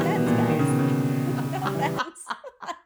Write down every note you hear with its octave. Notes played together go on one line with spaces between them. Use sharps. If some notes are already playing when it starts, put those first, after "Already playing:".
Already playing: B2 D#3 E3 G3
B2
A#2
B2
D#3
C#3
B2
C#3
G3
E3